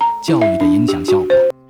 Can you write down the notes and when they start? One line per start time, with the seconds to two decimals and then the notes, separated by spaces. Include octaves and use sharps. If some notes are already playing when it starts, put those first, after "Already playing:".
0.01 A#5
0.28 E4
0.41 E5
0.61 D4
0.88 G4
1.08 F#4
1.30 C5